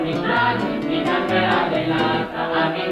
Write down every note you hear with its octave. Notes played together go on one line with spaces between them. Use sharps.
D3 F3
A#2
A3 D4
D3
G3 C4 F4
A2
G3 C4 F4
C2
A#2 A3 C4 F4